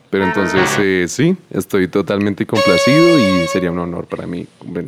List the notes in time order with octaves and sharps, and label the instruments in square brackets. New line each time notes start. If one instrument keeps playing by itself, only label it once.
[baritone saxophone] A3 [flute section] A4 A#5
[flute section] D#4 A#4
[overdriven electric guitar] C#2 G4 [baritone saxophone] F#3
[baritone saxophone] F#3 [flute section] B4
[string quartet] C#5 C#6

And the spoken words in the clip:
Pero entonces eh, sí, estoy totalmente complacido y sería un honor para mí.